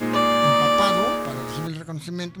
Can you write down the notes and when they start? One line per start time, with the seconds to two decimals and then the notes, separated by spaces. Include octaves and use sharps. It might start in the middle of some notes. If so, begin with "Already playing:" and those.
Already playing: A#2 G#3 D#4 G#4 C5
0.13 D5